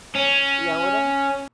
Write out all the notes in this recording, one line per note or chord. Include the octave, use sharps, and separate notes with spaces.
C#4